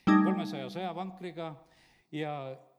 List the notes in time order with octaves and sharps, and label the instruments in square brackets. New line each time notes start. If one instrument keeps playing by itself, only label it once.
[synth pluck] G3 A3 D#4 G#6